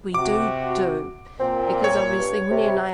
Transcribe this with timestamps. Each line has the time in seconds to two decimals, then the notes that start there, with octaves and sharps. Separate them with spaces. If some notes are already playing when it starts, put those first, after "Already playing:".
0.14 C3 F#4 D6
1.39 A#2 C4
1.84 C#5
2.18 G2
2.50 C3